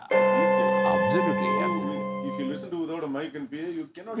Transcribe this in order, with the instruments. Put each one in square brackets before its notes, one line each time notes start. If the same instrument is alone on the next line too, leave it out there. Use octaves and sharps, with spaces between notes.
[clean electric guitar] G2 C3 C5 [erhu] A5 [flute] C6